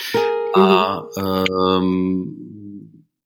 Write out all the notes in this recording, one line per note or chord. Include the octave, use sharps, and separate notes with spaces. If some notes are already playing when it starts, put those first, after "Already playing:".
G#4 A#4